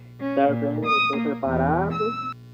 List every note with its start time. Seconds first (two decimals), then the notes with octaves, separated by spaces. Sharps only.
0.20 C#4
0.50 A#2
0.85 D#6
1.16 A#3
1.45 E2
1.93 E6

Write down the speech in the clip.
estar bem, bem preparado,